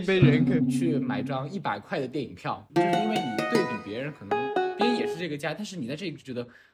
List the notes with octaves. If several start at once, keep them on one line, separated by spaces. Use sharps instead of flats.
C#3 B3 C4
F3
F#5
F#5
D#5
B4
G#4
F#4
G#4